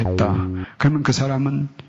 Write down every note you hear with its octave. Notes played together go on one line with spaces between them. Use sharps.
F#2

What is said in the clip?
했다. 그러면 그 사람은